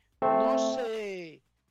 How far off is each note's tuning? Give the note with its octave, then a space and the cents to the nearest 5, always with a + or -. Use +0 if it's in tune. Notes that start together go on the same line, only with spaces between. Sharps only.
A3 +0 C4 +0